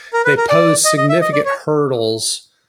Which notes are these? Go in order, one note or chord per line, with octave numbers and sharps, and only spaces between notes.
A#4
B4
A#4
D5
D#5
D#5
E5
D#5
D5
C#5